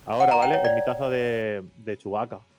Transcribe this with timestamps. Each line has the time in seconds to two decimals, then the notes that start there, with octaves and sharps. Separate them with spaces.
0.20 F#5
0.31 A#5
0.42 G5
0.53 C#5
0.65 D5